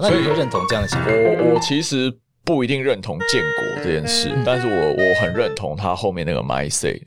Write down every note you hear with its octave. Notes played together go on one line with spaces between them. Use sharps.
A2
A#4
C#6
A6
C2
C7
F3
E3
A5
A#4
D3
A#3
G#4
F#4
D#5
A4